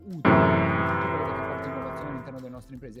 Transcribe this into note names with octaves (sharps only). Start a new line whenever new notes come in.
F#2 A2 C3 E3